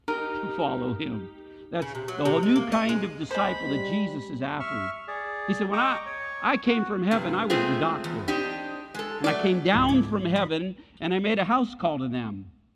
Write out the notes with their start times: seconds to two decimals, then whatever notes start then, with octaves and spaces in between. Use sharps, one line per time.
0.08 D#4 G4 A#4
1.82 C#3
1.95 C3
2.08 F#3
2.25 C3
2.43 G#3
2.56 A#3
2.72 D#5
2.89 G#3
3.31 G#3 C5 B5
3.67 G3
4.60 E5 C#6 F6
5.08 G#4 D5
5.73 D#5 G5 A#5 C#6 D6
6.06 C#5
6.67 F#4
7.11 G2 C3
7.50 G#3 A3 C4 F4 G#4
8.04 E2
8.28 C4 D4 D#4 G4
8.95 G#3 A4
9.24 F#3 A3 D5
9.73 C#2 G#2 F3 E4
9.89 G#2 D6 G#6
10.36 F3 D#5 B5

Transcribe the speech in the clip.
to follow him. That's the whole new kind of disciple that Jesus is after. He said, When I, I came from heaven, I was the doctor. And I came down from heaven and I made a house call to them.